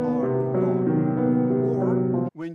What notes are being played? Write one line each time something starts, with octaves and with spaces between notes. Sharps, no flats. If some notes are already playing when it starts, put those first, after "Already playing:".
Already playing: D#3 B3
C3
F#3
D#3
B3
C3
F#3
F3